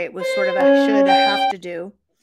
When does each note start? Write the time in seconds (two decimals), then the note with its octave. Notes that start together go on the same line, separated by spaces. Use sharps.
0.21 C5
0.58 C#4
1.07 G5